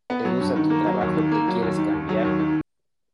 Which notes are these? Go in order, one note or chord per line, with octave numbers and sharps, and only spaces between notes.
B3
F#3
G2
D#3
A#3
F#3
D#2
D#3
A#3
F#3
D#2
D#3
D#2
F#3
D#2
D#3